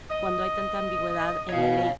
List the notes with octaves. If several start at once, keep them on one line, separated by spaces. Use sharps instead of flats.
D#5
B2 C#5 F5